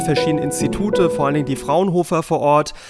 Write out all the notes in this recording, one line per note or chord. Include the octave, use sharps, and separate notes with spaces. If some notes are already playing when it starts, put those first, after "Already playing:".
Already playing: C2 C3 E3 F#5
B4
C#2 B2 F#3 A3
B4